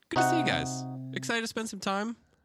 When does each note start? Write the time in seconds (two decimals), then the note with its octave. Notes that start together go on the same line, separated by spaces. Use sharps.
0.16 C3 D#4 F#4 F#5